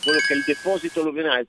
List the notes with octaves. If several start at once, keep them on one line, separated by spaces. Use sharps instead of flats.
F#7
G6
G#6
C#7
G#6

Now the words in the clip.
quello che è il deposito alluvionale,